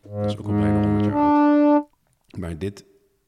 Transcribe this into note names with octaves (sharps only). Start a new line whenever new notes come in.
G#2
G#2
D4